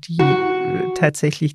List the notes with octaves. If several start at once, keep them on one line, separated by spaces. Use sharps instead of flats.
F#4